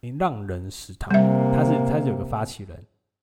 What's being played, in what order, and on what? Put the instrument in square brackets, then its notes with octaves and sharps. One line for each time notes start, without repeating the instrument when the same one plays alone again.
[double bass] C3 A#3 [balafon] G3 E5